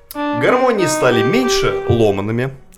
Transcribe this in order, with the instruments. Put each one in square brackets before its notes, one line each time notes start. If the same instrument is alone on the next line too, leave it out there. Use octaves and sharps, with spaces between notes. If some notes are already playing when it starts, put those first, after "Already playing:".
[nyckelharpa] D4
C4
D#4
G4
G4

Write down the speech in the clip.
гармонии стали меньше ломанными,